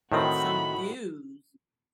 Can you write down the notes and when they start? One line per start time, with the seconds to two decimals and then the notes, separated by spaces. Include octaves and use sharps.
0.12 A2 D#3 C4 F#4 B5